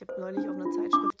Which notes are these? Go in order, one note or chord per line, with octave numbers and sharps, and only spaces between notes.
C5
D4
F4
D4 D6